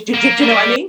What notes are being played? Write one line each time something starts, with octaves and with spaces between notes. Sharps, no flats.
A#3
G3